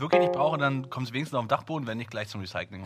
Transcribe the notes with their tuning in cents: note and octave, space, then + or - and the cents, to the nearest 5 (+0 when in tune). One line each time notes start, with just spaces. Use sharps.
F3 +30 G#4 -30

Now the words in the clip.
wirklich nicht brauche, dann kommt es wenigstens auf den Dachboden, wenn nicht gleich zum Recycling.